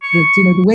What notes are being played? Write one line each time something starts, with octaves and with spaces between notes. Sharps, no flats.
C#6